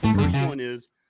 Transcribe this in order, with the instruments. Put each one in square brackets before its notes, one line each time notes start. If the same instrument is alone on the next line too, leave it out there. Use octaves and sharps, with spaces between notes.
[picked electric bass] A2 [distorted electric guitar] A3
[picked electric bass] G2
[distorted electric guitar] D3
[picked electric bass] F2
[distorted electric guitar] C#3